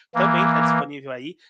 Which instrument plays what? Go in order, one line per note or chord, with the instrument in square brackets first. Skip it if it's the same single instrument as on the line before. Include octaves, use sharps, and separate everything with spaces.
[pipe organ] E3 A#3